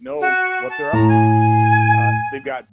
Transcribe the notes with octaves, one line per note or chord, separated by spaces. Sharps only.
F#4
A5
A2 A#5
G#5